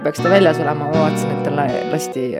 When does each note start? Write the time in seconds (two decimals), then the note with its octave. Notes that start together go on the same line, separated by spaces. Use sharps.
0.18 B2 A#3 D4 F#4
0.93 B2 G3 A#3 D4 F#4
1.68 F#3 B3 F#4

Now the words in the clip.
peaks ta väljas olema, ma vaatasin, et talle lasti